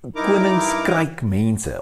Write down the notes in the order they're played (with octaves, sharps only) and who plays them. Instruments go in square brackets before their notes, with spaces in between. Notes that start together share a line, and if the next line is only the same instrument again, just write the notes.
[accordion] G2 D#4 E4 A#4 A#5 D6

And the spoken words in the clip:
koningskryk mense.